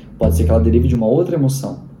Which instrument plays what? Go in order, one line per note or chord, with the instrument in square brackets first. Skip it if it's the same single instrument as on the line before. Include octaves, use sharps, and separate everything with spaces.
[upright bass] E2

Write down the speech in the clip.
Pode ser que ela derive de uma outra emoção.